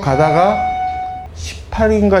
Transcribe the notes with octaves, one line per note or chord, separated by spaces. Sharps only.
F#5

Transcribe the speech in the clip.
가다가 18인가